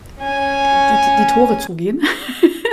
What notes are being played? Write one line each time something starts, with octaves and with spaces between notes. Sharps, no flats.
C#4 G#5